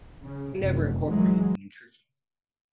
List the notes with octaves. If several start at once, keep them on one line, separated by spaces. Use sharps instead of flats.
C#3
F1 F#2
E3 F#3 G#3